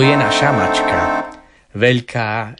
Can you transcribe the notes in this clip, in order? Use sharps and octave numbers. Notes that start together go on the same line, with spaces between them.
D3 A3 C4 D#4 A4 C5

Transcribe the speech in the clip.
je naša mačka veľká,